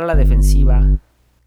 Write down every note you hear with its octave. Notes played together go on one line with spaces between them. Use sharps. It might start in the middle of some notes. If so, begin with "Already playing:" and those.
G1